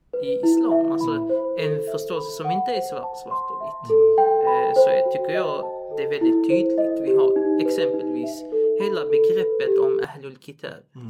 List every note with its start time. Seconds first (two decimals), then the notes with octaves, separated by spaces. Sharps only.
0.13 B4
0.43 E4
0.71 E5
1.01 B5
1.29 C5
1.58 A4
1.87 E5
2.16 B5
2.44 F#5
2.75 C5
3.03 A5
3.31 C6
3.61 E5
3.90 A4
4.18 G5
4.47 B5
4.76 C5
5.06 F#4
5.34 D#5
5.62 A5
5.91 A4
6.21 E4
6.50 C5
6.78 D#5
7.07 G4
7.36 D#4
7.66 B4
7.94 D#4
8.23 E5
8.52 A4
8.80 B5
9.10 A4
9.38 B4
9.67 G4